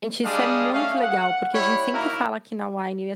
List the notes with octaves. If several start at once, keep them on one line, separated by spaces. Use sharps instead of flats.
G3 G#3 D4 F5 D#6
A3 C#4 F5
F#5
G3 E4 C#5 B5
A#3 D#4 E4 F#4 A#4